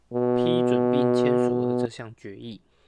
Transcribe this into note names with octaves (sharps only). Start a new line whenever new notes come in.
B2
B2